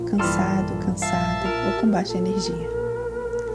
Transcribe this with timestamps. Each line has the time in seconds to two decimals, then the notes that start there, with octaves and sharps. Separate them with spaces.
0.19 G2 E3 A4 C6 F6
1.02 E5 F5 A5
1.46 A#4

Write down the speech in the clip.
cansado, cansada ou com baixa energia.